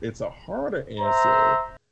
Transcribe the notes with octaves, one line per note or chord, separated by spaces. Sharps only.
C5 E5 A#5